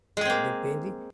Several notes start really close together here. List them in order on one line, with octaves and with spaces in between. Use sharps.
G#3 G#4 C4 A#3